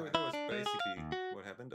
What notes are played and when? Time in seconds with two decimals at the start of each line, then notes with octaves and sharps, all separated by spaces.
0.15 E4
0.33 D4
0.51 G#3
0.66 G#4
0.80 F5
0.97 D#2
1.12 F#4